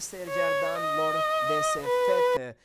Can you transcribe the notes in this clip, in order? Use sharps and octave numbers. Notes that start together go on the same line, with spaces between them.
C#5
D#5
B4